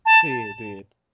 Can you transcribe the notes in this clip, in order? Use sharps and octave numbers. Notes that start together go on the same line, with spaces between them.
A5